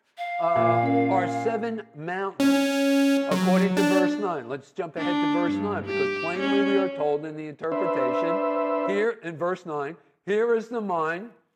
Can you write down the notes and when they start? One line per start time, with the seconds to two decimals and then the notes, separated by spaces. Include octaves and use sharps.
0.18 F5
0.56 A#2
0.83 C#4 A#4
2.40 C#4
3.31 F#3
3.77 D4
4.97 D4
5.52 G2
5.85 G4
6.39 C#4
7.72 D4 B4 C5 E5